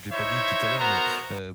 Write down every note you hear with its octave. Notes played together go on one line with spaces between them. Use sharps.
D#4 E4 C5 C#5 E5
B3 F#4 A#4 C5 A#5